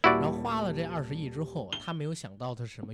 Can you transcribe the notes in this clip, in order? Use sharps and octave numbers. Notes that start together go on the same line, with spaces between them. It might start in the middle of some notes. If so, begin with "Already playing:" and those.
D#1 G3 E4 F#4 D5
G7